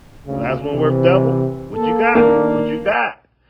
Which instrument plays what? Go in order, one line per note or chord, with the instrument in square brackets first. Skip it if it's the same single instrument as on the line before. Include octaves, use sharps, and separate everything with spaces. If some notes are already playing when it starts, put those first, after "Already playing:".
[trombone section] D2 C#3
C3 E3
A#3 A4
[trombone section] D#3 D4 [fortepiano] A#3